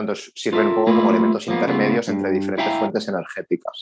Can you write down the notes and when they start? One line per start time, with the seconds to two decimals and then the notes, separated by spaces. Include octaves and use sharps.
0.53 F4 A4 A#4 E5
0.87 A3 A#3 E4 F4 A#4 B4
1.48 F3 A#3 B3
1.67 C#3 A3 B3 F4
2.08 G2
2.58 E4 E5 F5 G5 G#5 A#5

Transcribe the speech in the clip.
Entonces sirven un poco como elementos intermedios entre diferentes fuentes energéticas.